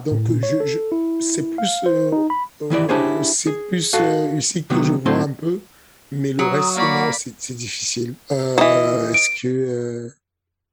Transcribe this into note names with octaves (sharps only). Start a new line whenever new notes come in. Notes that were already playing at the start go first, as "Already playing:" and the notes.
A2
A#2
C#5
A4
E4
F5
C5
D#4
B5
D#3 E3 E4 D5
D4 E4 G4 G#4 C5 C#5
G#4
F#4 A4 D#5 F5
C3 D#3 F#3 G#3 B3
A2 F#3 A3 C4 E4 C6
F#3 A#5 D#6
A#3 D5 F#5 B5 C#6
E3 F#3 D#5
D7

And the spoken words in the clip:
donc je, je c'est plus, euh, euh c'est plus euh, ici que je vois un peu, mais le reste non, c'est difficile. Est-ce que